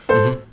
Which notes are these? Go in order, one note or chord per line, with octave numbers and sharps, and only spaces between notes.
A4 C5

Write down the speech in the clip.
Mhm.